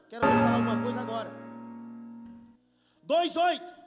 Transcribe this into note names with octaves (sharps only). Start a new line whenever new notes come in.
A#2 G#3 C#4 A5 D#6 F6